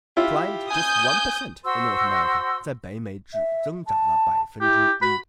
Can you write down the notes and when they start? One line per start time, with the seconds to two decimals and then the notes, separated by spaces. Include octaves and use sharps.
0.17 E4 F4 G4
0.70 G#5 D#6 G6
1.64 F#4 C5 C6 E6
3.34 E5
3.88 A5
4.61 E4 G4
5.02 F#4 B5